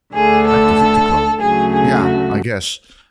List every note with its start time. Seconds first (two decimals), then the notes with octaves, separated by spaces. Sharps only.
0.14 D2 D3 A3 G#4
0.46 A4
1.40 D2 C#3 F#3 A3 G#4
1.71 G#4
2.02 F#4